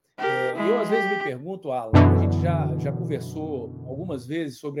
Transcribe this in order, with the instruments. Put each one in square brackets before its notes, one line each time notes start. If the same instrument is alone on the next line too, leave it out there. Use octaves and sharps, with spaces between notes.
[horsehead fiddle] G4 A#4
G#3 E4
G4
[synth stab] F#2 B2 D3 E3